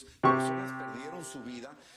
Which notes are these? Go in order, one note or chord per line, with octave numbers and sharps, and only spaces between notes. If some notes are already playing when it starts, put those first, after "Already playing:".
C3 G4 C#6